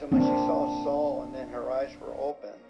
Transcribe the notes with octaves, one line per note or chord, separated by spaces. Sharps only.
A#3 C4 D4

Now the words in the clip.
him when she saw Saul, and then her eyes were open.